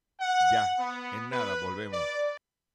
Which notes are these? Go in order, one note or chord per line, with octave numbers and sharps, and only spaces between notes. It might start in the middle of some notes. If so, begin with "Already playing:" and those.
F#5
B3
B4
D5